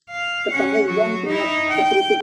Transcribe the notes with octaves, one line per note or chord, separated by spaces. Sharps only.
F5
C#4 F#5
F#3 F#4
D#4 E4
G5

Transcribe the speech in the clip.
ketemu uang sing keterucut